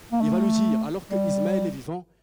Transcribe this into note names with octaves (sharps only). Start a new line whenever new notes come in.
A#3
A3
G3